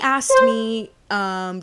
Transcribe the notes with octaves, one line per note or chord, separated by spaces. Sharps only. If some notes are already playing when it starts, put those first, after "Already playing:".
C5